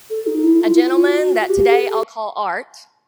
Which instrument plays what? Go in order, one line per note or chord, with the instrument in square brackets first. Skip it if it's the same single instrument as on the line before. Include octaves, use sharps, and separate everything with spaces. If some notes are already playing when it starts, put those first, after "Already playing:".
[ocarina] A4
D#4
E4
F4
E4
F4
F#4
F#4
G4
A4